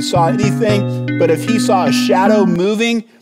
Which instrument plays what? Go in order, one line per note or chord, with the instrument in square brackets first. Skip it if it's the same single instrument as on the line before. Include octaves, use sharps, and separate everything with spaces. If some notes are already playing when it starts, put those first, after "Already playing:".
Already playing: [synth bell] B3 D4
[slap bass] C#3
[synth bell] B3
[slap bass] C#3
[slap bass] B2 [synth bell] C5
[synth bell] D4
B3
B3
A3